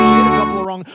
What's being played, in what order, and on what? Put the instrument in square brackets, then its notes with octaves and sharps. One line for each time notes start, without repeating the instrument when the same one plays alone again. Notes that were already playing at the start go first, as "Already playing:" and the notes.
Already playing: [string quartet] D2 D3 F#4